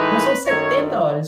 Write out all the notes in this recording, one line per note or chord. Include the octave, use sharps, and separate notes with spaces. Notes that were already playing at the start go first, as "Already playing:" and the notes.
Already playing: A2 E3 G#3 D#4 B4
F#2 D#3 A3 C#5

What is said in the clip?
Então, são 70 horas.